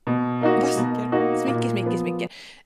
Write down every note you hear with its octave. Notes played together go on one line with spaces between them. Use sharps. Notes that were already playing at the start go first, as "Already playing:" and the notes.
B2
A#3 D#4 F#4
B2
A#3 D#4 F#4
A#2
F3 B3